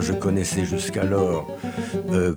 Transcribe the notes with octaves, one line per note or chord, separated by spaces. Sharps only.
A#3
G3
F#3
E3
E3
F#3
G3
E4
D4
G4
A#4
C#4
B3
A#3
G3
F#3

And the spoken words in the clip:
je connaissais jusqu'alors euh,